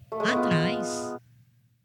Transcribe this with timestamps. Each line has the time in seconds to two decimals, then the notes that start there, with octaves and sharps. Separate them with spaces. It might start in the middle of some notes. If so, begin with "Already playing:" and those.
0.12 A3
0.20 G#3
0.28 B3
0.36 F4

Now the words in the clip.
atrás.